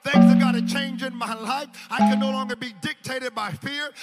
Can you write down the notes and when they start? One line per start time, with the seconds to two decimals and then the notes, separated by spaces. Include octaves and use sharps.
0.14 F#3 A#3
1.99 G#3 G#5